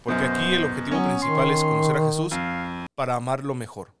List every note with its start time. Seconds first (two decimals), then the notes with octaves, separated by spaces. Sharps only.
0.08 F#2 B2 C5
0.91 F#3 B3 C#4
1.22 D#3 C6
2.31 F2 F5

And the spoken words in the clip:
Porque aquí el objetivo principal es conocer a Jesús para amarlo mejor.